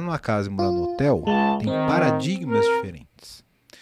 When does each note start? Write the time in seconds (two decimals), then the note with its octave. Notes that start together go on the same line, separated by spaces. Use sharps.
0.59 F4
1.27 C#2 G#3 A5
1.67 D#3 C4
2.50 A#4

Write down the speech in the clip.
numa casa e morar no hotel tem paradigmas diferentes.